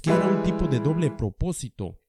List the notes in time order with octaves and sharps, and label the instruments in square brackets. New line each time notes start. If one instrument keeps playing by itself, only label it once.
[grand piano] E3 G3 G#3 E4 B4